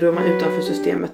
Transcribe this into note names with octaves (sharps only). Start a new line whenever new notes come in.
F#3 B4
D4 G4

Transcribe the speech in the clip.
då är man utanför systemet,